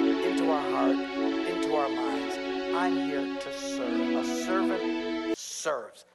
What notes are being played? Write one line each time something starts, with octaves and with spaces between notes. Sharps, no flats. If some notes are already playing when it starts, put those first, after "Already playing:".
Already playing: C#4 E4 F#4 A4
C#4 F#4
E4 A4
E4 A4
C#4 F#4
C#4
B3 E4
B3 E4
E4 A4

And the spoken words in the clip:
into our heart, into our minds. I'm here to serve. A servant serves.